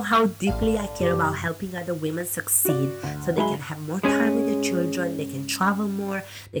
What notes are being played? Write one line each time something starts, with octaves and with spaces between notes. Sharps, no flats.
A1 A2 D3 F5
F#2 C3 G4
F#4 D5
D2
F#3 G#3 E5 G#5 B5 G7
G#3 C#4 G#4